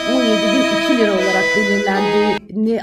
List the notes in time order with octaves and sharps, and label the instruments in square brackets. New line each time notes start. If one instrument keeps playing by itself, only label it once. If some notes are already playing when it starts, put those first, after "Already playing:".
Already playing: [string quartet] E4 [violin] D#5
[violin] B4
[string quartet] D#4 [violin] G#4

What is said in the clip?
17.002 lira olarak belirlendiğini